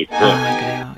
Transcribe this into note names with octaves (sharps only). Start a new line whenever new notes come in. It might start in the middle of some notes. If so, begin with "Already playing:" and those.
A#3 D#4 F#4 A4 G#5
B3 D#4 G4